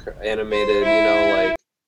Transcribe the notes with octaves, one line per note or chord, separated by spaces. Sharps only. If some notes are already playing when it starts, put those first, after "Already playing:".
C5
E4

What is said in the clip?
animated. You know, like